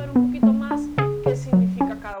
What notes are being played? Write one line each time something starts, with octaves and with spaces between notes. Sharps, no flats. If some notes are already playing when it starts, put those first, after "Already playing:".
Already playing: B2
B3
A3
D4
C#3 G#4
C#3
F#3
C#4